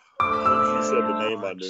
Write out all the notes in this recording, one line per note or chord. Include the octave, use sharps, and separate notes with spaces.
A3 D4 A4 C5 D6
E6